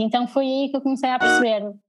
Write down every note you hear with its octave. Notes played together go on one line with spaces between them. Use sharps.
A#3 D#4 F#4 F#5